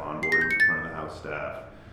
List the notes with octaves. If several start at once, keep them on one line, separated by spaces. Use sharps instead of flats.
C7
A#6
G6
C#7
A6